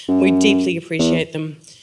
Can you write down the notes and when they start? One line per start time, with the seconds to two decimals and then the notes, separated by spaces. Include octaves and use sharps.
0.08 F#2
0.99 E2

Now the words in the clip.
We deeply appreciate them.